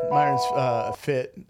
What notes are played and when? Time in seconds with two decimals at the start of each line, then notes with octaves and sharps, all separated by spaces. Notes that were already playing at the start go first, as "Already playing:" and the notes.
Already playing: B4 E5
0.11 F#5 B5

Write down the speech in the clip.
Myron's uh, fit.